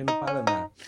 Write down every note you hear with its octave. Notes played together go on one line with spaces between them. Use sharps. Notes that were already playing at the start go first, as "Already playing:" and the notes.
D#4
C#4
D#4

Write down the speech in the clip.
aí no Paraná.